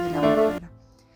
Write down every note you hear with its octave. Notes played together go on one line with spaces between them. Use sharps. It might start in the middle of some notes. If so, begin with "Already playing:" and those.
Already playing: F4
D3
A3 D4
A3